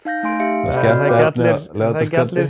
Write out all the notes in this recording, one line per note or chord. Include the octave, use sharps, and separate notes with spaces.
D#4 F5 G6 A#6
A3 D#4 G#5 C6 D7
G4 E5 F5 C#7
C4 A4 D5 B5 G6
F#4 C#5 D#5 F6
F#4 C#5 F5 G5 D6